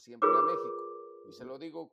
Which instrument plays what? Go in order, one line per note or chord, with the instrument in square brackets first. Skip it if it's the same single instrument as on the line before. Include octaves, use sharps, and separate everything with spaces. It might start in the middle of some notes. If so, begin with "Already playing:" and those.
[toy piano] F4 G#4 A#4 B4 C#5 D6